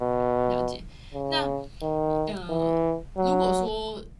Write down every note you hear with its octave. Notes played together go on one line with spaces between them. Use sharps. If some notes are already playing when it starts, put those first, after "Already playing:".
Already playing: B2
C#3
D#3
E3
F#3